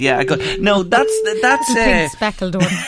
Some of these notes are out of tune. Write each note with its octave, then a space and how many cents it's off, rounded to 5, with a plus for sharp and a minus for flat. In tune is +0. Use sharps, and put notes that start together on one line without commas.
G4 -30
A4 -5
A#5 -15